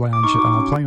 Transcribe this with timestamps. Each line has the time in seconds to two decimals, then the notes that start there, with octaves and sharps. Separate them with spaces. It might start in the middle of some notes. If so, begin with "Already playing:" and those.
0.13 D6
0.23 D#4 C#6
0.39 F#4 D6
0.54 C#4